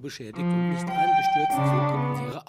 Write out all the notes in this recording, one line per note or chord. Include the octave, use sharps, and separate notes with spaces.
F3
G5
C#3 D4
B3